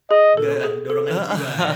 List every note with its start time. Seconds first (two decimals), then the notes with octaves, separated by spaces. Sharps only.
0.10 G#4 D#5
0.37 A4
0.64 G#4
0.90 A4